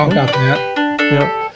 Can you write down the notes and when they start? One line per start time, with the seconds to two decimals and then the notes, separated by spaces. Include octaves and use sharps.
0.11 D4
0.28 D5
0.33 G4 B4
0.55 G4
0.76 D4
0.99 D4 A4
1.21 G4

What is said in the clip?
Ne? Baumgarten, ne? ja. Ja,